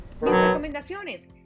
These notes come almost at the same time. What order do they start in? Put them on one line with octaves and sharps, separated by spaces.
D#3 B2 F#3